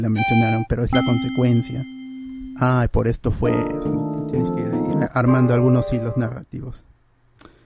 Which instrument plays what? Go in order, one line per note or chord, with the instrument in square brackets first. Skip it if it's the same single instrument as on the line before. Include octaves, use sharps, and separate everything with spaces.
[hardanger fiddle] G5
[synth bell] C4 C7 G7
[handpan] A#3 D4 F4 A4 A#4 D#5
D#3 A3 D4 A4
F3 C4 A4
A#3 B3 D#4 F4
D3 D#3 G3 G#3 C#4
[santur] G4 G#4 C5 D5